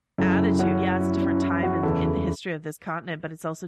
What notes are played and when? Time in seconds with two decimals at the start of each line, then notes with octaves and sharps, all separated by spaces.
0.18 F#2 C#3 F#3 E4 A4
0.59 C#4 F#4
1.01 E4
1.17 E4
1.22 C#4
1.42 E4
1.62 C#4 F#4
1.83 E2 C#3 E3 E4 A4